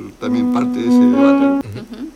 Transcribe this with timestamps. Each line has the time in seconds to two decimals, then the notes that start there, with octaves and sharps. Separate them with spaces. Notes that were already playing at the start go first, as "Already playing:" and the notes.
0.22 B3
0.84 B3
1.15 C#4